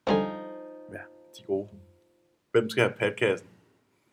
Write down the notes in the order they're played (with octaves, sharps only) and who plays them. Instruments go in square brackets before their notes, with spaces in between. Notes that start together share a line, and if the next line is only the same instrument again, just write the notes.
[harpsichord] D3 G3 C4 [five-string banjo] F3 D#4 G#5